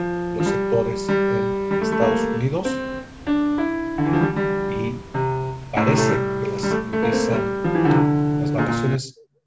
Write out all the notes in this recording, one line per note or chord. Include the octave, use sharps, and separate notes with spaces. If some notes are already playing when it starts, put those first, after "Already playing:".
Already playing: F3
F3
G3
G3
G3
A3
A3
A#3
C4
D4
E4
D3
E3
F3
G3
G3
C3
A2
C3
A3
G3
G3
A3
A3
A#3
C4
G3
F3
E3
D3
C3
D3
A#2
A#2